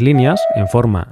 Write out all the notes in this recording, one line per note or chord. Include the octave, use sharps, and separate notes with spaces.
F#5
D#5
E5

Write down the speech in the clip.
líneas en forma